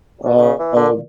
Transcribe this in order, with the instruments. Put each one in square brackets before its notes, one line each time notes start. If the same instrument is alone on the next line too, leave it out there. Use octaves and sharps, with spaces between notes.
[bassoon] B2
D3
C#3
E3
D3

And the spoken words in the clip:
Uh,